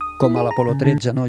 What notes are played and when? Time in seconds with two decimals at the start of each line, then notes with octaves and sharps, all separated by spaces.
0.01 D#6
0.24 E4
0.36 G#4
0.51 A#5
0.69 C#3
0.84 D3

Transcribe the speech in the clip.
com a l'Apolo 13, no?